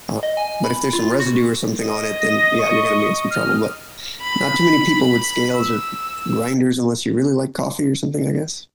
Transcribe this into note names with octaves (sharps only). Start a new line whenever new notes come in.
D#5
G#5
B5
F4
F#4
D#5
A#6
C#6
F6
B5
E6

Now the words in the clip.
Uh, but if there's some residue or something on it, then yeah, you're going to be in some trouble. But not too many people with scales or grinders unless you really like coffee or something, I guess.